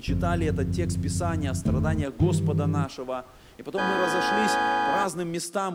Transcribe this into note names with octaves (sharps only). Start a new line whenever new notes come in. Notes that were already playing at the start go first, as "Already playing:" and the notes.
G1 F2
G1 F2 D#3 A3
G2 D#3 E3 G3
A2 B3 C#4 B4 G#5 G6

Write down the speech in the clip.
читали этот текст Писания о страданиях Господа нашего, и потом мы разошлись по разным местам,